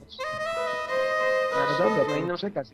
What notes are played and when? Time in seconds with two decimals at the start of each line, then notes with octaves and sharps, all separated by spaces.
0.19 C5
0.24 D#5
0.39 D#5
0.46 E5
0.56 B4
0.67 D#5
0.88 C5 D#5
1.20 C5
1.52 B4
1.84 A4
2.08 C5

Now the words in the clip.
Znaczy, No dobra, no inną, czekać.